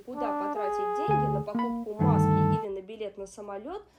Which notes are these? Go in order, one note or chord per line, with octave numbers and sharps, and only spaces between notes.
D4
G#4
D2 G#5
A#3 B5
D2 G2 D#3 A4